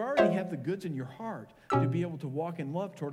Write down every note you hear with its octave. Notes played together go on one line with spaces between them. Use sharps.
G#3 F4 C5 C#5 E5 F#5
B2 C#4 G4 E6